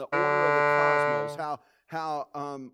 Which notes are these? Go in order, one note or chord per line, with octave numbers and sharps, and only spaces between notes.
D3